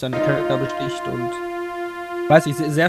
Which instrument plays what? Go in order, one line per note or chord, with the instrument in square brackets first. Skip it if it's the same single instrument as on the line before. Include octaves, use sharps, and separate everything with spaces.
[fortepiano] D#4 [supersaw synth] F4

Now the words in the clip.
seine Charakter besticht und weiß ich, sehr,